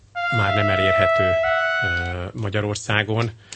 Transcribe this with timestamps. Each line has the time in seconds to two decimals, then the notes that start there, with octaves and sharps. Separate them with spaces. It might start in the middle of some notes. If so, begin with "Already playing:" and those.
0.16 F5
0.48 E5
1.43 F#5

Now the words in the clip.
már nem elérhető Magyarországon.